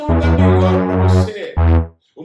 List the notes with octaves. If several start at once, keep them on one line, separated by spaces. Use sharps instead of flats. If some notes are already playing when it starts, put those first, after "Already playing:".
E2
E2
F#2
E2